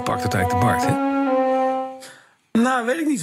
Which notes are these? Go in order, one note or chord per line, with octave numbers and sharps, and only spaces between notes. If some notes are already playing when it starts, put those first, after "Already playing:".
Already playing: B3
B3
C#4
C4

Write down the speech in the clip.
pakt uiteindelijk de markt, hè? Nou, weet ik niet.